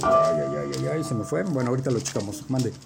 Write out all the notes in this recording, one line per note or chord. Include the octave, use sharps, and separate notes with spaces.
E5 D6